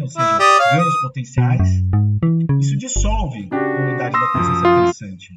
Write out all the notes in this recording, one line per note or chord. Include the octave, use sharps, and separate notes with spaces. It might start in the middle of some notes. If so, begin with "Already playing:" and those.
E4
G4 D5 D#6
C#5 F5
D#6
B2
F#2
G#2
E3
C#3
G1
C#3 D4 F#4 G4
C6 D#6 E6 A#6
F#2 F3
F4